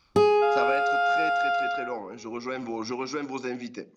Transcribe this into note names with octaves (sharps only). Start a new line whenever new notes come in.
G#4
F5